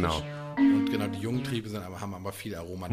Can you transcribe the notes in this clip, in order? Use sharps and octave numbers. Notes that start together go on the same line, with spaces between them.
D3
A#3 C#4
C#3